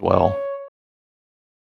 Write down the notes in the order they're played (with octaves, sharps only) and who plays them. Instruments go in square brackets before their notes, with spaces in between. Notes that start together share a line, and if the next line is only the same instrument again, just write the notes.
[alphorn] C#5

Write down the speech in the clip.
well.